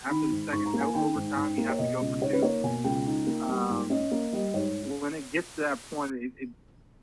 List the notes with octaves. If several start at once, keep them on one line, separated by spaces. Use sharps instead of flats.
D#3 B5
G#2
G#2 C#6
A#5
A#3
G#5
D#3 G5
G#2
G#2
A#3
C#5
B2 D#5
C#2
D#4 C#5
B4
A#3 C#5
B2 G#5
C#2 G5
D#4
A#3
G3
G#2
C#4 D#5
A#3
G3 D#5
G#2 C#5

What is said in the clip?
After the second overtime, you have to go for two. Um, when it gets to that point, it, it